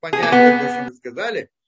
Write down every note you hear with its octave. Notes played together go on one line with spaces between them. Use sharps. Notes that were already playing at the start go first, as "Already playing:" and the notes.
G#4
A#3
B3